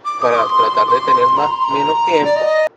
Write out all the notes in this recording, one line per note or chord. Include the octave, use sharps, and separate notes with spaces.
D6
D#6
C6
D6
C6
C6
A#5
C6
A#5
D5
D#5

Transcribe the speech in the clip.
para tratar de tener más, menos tiempo,